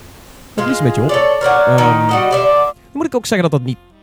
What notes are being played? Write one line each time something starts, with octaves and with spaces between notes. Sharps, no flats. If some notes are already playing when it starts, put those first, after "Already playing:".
G#3 F4
A4 C#5 D5
A#4 C#5 D5 F#5
D#3
G3 F#4 D#5
D3 D5 E5